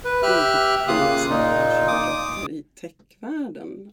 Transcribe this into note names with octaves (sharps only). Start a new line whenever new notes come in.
B4
G4 E5 F6 F#6
C#3 A#3 F4 F5 D#6 F#6
A#2 D#4 F4
D6 D#6